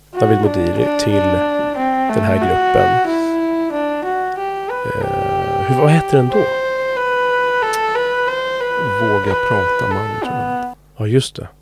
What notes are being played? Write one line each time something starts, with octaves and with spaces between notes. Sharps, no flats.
F#4
D4
D4
D4
C4
A3
F#4
E4
D4
F#4
G4
B4
G4
C5
B4
A4
B4
C5
B4
B4
A4
B3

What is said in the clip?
Navid Modiri till den här gruppen. Eh, hur, vad hette den då? Våga prata man tror jag. Ja just det.